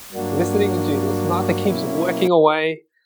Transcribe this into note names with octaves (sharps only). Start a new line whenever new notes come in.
G2 F#3 A#3 D4 F#4
B2 F#3 A#3 C#4 E4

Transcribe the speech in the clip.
listening to Jesus, Martha keeps working away,